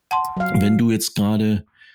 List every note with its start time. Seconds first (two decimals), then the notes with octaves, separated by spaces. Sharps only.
0.11 F#5 A5 C6
0.37 F#3 F5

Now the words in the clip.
Wenn du jetzt gerade